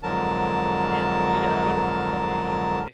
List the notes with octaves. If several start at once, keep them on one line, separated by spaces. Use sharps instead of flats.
F2 G#2 D3 F#3 A#4 A5